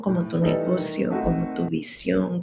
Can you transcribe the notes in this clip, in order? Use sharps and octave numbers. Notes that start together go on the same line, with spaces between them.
A2
E3 G3 D#4 A4
D#3
A3 C4 D#4 F#4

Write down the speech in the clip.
Como tu negocio, como tu visión,